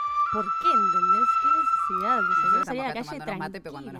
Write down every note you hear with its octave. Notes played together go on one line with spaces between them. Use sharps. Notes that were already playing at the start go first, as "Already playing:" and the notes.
Already playing: D6
F6
E6
D6
D#6
E6
F6
E6